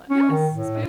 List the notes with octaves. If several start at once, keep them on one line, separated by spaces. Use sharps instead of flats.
C#4
D#3
A2